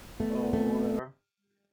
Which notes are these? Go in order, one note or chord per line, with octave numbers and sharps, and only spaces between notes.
A3 B3
B3
A3 C4